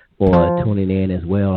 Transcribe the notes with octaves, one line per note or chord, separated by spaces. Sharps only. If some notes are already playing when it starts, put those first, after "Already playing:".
D#3
F3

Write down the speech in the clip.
for tuning in as well.